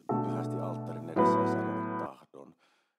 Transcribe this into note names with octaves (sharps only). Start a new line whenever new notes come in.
B2 A3 D4 F#4 A4
A2 F#3 B3 F#4 B4